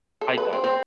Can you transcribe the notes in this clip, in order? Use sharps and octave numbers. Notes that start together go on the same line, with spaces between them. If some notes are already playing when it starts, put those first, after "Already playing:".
A4
B4
C4
C4